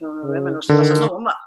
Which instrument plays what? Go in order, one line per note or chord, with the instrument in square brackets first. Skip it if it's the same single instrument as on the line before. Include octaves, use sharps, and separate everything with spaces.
[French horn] C#3
[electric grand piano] D3 [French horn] D#3